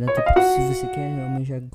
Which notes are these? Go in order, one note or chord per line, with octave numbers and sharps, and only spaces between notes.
C#5
D#5
F5
F#4 F#5